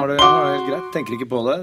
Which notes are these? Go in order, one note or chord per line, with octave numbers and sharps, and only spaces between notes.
F#4 C6 D6 G7